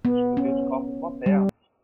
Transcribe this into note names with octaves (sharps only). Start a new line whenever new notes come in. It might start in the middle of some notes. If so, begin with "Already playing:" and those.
B3
C#4
G3